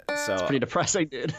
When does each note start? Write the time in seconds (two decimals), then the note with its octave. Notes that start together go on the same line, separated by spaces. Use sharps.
0.09 D4